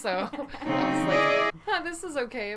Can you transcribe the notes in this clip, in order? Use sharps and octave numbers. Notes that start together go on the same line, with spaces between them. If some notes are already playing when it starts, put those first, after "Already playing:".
C#3 C4 D#4
E4 G#4 D5 D#5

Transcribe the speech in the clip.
So I was like, huh, this is okay.